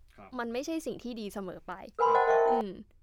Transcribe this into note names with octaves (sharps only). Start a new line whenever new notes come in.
A#4 B4 G#5 B5 C6
C5 D#5 F#5 G5 A5
A#4 D#5 E5 G5 A5 C#6
E4 G5